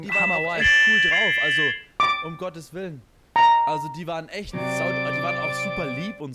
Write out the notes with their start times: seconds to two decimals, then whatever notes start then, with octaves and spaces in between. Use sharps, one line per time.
0.09 B6 E7
0.60 G#6 A6 C7 D7 F#7 G7
1.10 G#6 C7 F7 F#7
2.00 D6
3.36 A#5
4.53 C3 F#3 C4 D5 D6